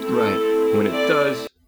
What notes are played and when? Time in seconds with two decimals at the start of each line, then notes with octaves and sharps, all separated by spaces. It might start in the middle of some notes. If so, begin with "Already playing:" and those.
Already playing: A3 C4 E4
0.15 A4
0.93 D5